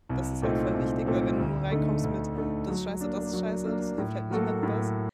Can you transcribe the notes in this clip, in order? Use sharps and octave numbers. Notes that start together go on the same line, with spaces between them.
C2
A#2 A3 C4 D#4
C2
A#2 A3 C4 D#4
D2
D3 A3 D#4
D2
D3 A3 D#4
F#3
A#3 D4
F#3
A#3 D4
A2
F#3 A#3 F#4 A4
A2